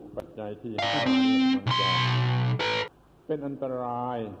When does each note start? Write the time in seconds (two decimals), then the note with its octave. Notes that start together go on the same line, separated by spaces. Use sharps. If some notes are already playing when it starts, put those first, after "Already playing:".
0.79 D5 F5
1.06 C4
1.66 B1 C6
2.60 A4 B4